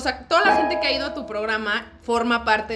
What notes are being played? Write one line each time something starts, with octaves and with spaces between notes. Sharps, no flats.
E4 D#5 G#5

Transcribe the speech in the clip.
sea, toda la gente que ha ido a tu programa forma parte